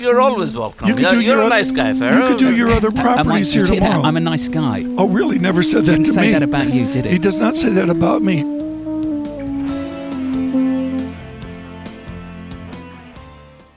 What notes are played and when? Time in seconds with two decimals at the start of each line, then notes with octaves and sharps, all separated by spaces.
0.11 A3
0.88 C4
2.44 A3
2.59 G3
2.68 G#3
2.94 C4
3.20 D4
3.53 D4
3.59 C#4
3.97 B3
5.52 D#4
5.90 D#4
6.23 C#4
6.29 D4
6.71 B3
6.80 C4
6.88 C#4
6.97 D4
7.06 D#4
7.32 D#4
7.57 E4
7.83 E4
8.09 D#4
8.35 D4
8.61 D#4
8.86 D#4
9.11 D4
9.37 C#4
10.15 C4
10.53 C4
10.92 C4